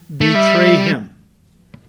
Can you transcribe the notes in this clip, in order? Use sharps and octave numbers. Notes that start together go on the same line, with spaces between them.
A3
G3 E5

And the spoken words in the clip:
betray him.